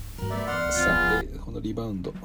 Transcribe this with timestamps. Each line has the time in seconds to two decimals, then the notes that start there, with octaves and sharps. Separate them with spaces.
0.18 F#4 A#4
0.30 A3 B3 D5 E5
0.47 E2 D5 F#5 C6 F6
0.76 D#2 C4 F4 C5
0.88 F3 B3 G#4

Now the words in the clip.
さあ、え、このリバウンド。